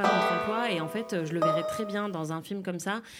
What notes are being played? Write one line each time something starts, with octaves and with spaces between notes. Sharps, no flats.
A3 B3 G4
D#5